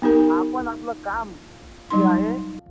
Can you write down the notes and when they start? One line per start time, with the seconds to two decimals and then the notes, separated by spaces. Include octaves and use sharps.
0.02 B3 D#4 G4 A#4
1.90 F#3 G3 D#4 C6